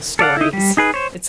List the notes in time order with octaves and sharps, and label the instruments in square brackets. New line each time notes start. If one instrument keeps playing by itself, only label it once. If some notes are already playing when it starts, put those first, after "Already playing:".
[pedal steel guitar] A4 D5 F5 F#5
D#4 E4
G3
D#4 G#4 B4
C5 C#5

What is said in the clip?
stories. It's